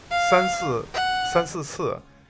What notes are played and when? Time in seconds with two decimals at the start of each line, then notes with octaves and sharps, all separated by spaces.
0.11 F5
0.94 F#5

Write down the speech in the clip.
三四三四次